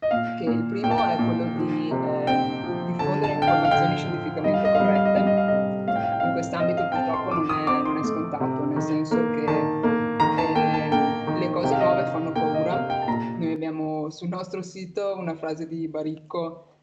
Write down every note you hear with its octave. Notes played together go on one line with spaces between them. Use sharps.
D#5
A#2 F5
A#2
A#2 G5
A5
G5
A#2
F3
C3
C4 G5
F3
D3 A5
A5
D3
G5
F5
F5
D3 G5
F3
G3 D#5
F5
D#5
F5
G3
D#5
F5
D#5
G3 F5
D#5
F5
C3 D#5
A2 F5
G5
F5
G5
C4 F5
C4 D#5
F5
G5
C4 A5
C6
F3 D6
D#6
C4 D6
C6
A3
C3
D#3
A#3
D#3 A5
A#3
D#3 A#5
A5
A#3 G5
A5
A#3 G5
D#3
C3 G5
F5
D#5
F5
C3
A#3 G5
D#5
C3 F5
G5
A5
A#2 A#5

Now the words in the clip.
che il primo è quello di ehm, diffondere informazioni scientificamente corrette. In quest'ambito purtroppo non è, non è scontato, nel senso che ehm, le cose nuove fanno paura. Noi abbiamo sul nostro sito una frase di Baricco